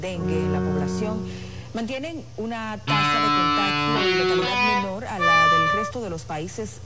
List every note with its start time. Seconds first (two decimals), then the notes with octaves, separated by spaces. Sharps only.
0.13 F#2 F#3
2.88 D3
3.96 F#3
4.42 B3
5.20 D5